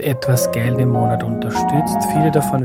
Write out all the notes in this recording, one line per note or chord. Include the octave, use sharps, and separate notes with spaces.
C5
C#5
F2 C5 D#5
C#3 G#3
A#1 D#5 F#5
A#2 G#3
A#1 F#5 A#5
F5 G#5
G#2 F#3
F5 G#5
C2 F5 G#5
G#5